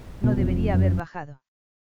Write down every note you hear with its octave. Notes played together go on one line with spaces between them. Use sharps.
B2
F1
F#2